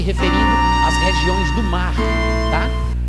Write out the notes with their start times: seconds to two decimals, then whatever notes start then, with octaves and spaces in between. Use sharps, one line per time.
0.19 F#3 C4 D4 A#5
1.98 A2 C6